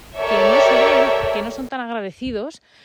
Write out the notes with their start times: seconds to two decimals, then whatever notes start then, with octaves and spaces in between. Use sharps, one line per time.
0.17 G4 A4 A#4 C#5 D5 E5